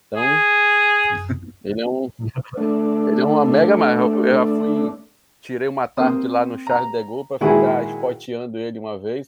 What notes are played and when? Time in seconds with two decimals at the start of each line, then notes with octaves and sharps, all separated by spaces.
0.16 G#4
2.57 A3 D4
5.97 A#3 C4 D#6
6.67 A#5
7.41 A#2 D#3 G#3 E4 F#4 G#4